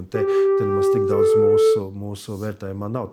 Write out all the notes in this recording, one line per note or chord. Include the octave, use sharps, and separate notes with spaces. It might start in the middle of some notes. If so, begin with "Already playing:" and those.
G4
A4